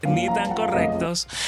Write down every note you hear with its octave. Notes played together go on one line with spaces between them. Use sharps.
F#2 F3 A#3 F5
A#5
A5
F#5
F5
F1 F2 C#3 A3 D#5